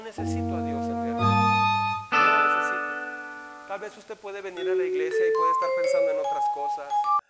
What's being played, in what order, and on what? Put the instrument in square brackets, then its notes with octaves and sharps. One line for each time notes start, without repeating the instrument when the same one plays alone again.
[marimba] F#2 [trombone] A#3
[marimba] G#2 G3 [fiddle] A5 D#6
[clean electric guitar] B3 D4 A4
[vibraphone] F#4
A4
C6
C5
C#5
G#5
G#5
D6